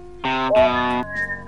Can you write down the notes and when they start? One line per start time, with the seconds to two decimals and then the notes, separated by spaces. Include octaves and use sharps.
0.25 C3
0.56 B2